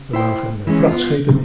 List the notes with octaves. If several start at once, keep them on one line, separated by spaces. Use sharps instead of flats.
E4 C5 G5
E3 G#3 B3 C#4
B3 F4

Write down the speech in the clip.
Er lagen uh, vrachtschepen